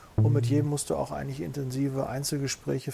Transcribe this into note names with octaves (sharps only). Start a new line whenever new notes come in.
A2
A#2